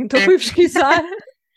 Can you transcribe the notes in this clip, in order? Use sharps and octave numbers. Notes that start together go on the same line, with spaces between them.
G3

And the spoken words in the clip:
Então fui pesquisar